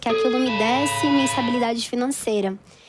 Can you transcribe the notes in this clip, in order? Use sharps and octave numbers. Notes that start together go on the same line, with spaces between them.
G#4 A4
C#3 B4 A5 B5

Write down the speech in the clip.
que aquilo me desse minha estabilidade financeira.